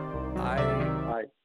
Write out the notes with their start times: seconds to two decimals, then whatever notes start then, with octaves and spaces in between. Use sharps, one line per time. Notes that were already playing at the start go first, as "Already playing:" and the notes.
Already playing: C3 D#3 C5 D5
0.14 C2
0.36 F#3
0.57 C3 D5 E5
0.80 D#3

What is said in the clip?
I, you know, I